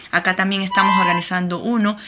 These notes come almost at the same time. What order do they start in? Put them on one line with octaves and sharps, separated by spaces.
B5 G6 C6 A5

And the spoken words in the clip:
Acá también estamos organizando uno